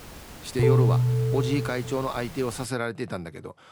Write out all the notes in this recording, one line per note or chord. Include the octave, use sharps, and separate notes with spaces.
B2 A4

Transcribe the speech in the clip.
して夜はおじい会長の相手をさせられていたんだけど